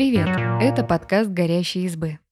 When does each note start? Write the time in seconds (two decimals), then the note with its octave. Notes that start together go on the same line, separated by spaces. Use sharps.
0.16 G2
0.26 F#3
0.37 A#2